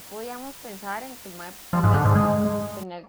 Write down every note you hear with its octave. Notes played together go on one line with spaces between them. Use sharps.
F3
G#2
D3
G#2
G#3